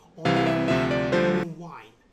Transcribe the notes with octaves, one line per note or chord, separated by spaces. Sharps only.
C2 C3 E3 F5
F5
E5
D2 C3 F3 E5
D5
D2 D3 F3 C5